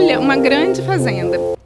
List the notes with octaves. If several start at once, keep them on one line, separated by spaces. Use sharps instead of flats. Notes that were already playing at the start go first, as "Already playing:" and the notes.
Already playing: D#3
F2
C3 A#4
C3
C3
F2
F2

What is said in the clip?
uma grande fazenda